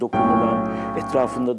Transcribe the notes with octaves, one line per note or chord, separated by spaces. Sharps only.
B1 A2 F#3 C#4 G5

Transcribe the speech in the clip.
dokunulan, etrafında